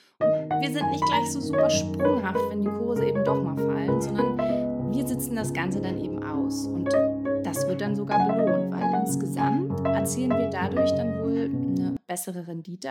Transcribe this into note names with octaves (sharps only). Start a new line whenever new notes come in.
D#3 D#5
D#3 F#5
F#2 G#5
B5
A#3 A#5
D#3
C#5
D#5
F#2
C#5
G#3 B4
G#3 B4
G#3 G#4
C#3 A#4
C#5
C#3 B4
G#3 A#4
C#2 B4
B3 B4
E5
B3 D#5
C#2
C#3
C#2
G#2
G#2
C#4
G#2
C#5
C#4 D#5
G#2 C#5
C#3 C#5
C#3
G#5
F#3 F#5
E5
D#5
F#3 C#5
A#3 G#5
F#5
C#3
C#3 G#5
F#2
E5
F#2
F#2 E5
F#2
D#5
C#3
C#4
B2